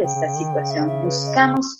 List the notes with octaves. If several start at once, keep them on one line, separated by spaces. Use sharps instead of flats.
C#3 G5
C#3
C#3
D#3
C#3
E5
G5
E5
B4
D#5
C#3 G5